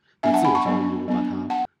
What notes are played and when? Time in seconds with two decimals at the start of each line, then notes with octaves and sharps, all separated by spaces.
0.23 F#3 B3 D4 E5 G#5
0.34 F#5 A5
0.45 G#5 B5
0.55 A5 C#6
0.66 F#3 B3 D4
1.08 F#3 B3 D4
1.50 F#5 A5